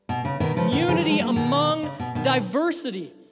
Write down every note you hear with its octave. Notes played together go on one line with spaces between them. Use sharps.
B2
C#3
B2 D#3
C#3 F3
B2 D#3
C#3 F3
D#3 F#3
F3 G#3
F#3 A#3
B2 D#3
C#3
B2
B2 D#3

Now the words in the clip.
And unity among diversity.